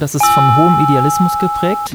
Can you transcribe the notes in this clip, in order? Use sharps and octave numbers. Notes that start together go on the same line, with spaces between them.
G#5 E6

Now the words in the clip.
Das ist von hohem Idealismus geprägt.